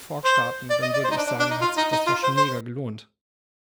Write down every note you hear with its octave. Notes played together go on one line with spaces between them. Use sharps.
C5
D5
D#5
D5
C5
D#4
D4
D4
D4
D#4
F4
D#4
D#4
F4
C5
C5